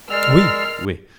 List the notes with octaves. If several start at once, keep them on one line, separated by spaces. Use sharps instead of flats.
G#3 A#4 D5 E6 F6 C7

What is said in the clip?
Oui, Oui.